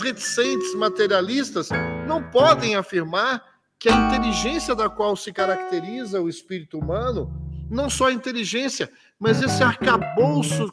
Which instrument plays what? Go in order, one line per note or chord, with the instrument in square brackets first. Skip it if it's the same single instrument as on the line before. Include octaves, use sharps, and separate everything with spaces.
[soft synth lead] A6
F#4
[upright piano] E2 A2 B4 F6 G#6 C#7
C#2 B2 G#5
[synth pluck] G#1 A3 [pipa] D#3 F#4 G4
[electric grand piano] F#4
[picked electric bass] D2 C#3 E3
[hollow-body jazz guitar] C#3 F3 G#3 A3 B3 C#4
G#2 D#3 G3 C#5 F#5
C#2 G3 A3 F#4
E5 F5
D3 D#3
D#3 C#5